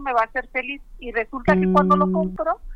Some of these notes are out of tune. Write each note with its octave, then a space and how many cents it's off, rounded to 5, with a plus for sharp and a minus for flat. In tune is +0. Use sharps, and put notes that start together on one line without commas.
F#3 +10